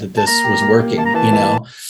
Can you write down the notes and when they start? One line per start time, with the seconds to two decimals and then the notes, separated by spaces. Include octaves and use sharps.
0.17 A5
0.27 A#3 A#5
0.44 G4
0.62 A#3
0.80 A#3
0.98 A#3 A5
1.06 A#5
1.14 E3 A5
1.33 E3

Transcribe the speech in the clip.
that this was working, you know?